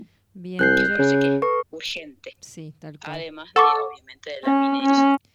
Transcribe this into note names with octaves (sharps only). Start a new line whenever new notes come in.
C2 F#6 G6 C7
C#3
A4 B4 C#6
A4 F#5 C#6 D6
C#4
C#4